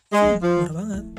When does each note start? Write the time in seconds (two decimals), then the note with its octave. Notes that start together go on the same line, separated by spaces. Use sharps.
0.13 G#3
0.42 F3